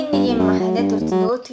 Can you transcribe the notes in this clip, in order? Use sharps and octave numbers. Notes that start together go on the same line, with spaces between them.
G2
B1
F#2
F#3
G2
D#2
F#3